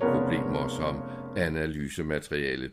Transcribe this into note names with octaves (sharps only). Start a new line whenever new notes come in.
F1 C#3 B3 A#4 C#5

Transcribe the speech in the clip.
problemer, som analysematerialet